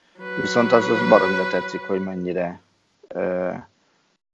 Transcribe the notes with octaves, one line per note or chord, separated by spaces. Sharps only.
F#3 B4